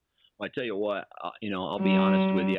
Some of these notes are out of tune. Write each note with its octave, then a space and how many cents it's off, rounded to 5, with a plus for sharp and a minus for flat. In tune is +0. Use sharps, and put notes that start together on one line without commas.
G3 -45